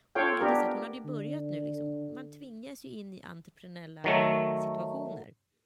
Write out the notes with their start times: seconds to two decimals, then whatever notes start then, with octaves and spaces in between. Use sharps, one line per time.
0.15 F4 A4 C#5 F5 G5
0.41 B3 D4 G4 A#4
1.05 D3
4.04 D#3 F#3 A3